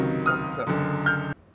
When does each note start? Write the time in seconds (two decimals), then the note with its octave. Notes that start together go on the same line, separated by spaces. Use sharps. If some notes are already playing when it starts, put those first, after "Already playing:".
Already playing: C#2 C3 D#3 F#3
0.26 D#6 F6
0.67 F#1 F#2 D3
1.06 F6 G6